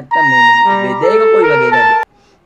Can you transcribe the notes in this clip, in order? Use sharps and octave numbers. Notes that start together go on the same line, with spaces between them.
A#5
G3
A4
A#4
A5